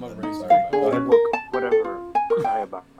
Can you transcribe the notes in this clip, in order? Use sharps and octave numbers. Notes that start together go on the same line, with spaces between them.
D#4
F5
G#4
C#4
A#4
A5
G4
A4
F4
G#5
A#4
G5